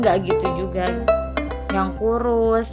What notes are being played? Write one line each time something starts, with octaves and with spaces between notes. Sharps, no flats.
G#3
A4
C4
A#3
E5
D4
B4
C#4